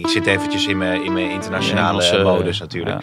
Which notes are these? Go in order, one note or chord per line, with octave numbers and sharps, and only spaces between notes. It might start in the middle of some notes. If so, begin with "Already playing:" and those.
E4
E4
D4
E4
D4
A3
G3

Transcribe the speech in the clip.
Ik zit eventjes in mijn, in mijn internationale Ja, modus natuurlijk.